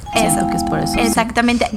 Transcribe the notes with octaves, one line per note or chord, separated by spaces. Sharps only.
G#5
G#3 B3 E4 F5 G5
G#3 B3 E4